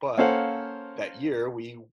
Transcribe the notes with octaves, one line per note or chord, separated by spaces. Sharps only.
A#3 C#4 A4 C5 F5 F#5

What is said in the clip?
But that year we